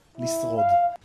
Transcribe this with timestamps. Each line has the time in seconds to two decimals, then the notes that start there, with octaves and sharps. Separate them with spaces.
0.17 E4
0.57 F5